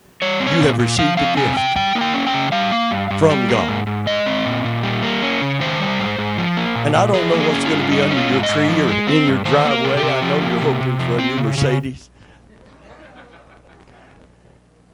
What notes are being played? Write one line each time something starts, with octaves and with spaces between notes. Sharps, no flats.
G3 C#5
C4
C#5
A#2
A#2
F3 F5
C4 F5
C3 G#5
C3 G5
G3 G5
A#3
G5
C#4
G5
C#3
G3 F5
A#3
G2
G2
G3
A#3
G#2
G#2
G#3 D#5
C4
A#2
A#2
G3
A#3
C#4
C#3
D#3 C5
G3
G#2
G#2
F3
A#3
A#2
A#2
F3 G#4
A#3
G#4
C#4
F4
G2
G3 D#4
C#4
F4
G#2
D#5
G#2
F3
G#3
C4
G2
D#3 C5
A#3
A#4
C3
G4
C3
F3
A#3
C3
C3
F3
C4
C#3
C#3